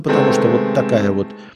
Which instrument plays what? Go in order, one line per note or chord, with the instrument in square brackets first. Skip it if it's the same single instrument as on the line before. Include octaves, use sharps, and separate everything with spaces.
[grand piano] C3 D#3 G#3 A3 B3 C4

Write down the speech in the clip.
потому, что вот такая вот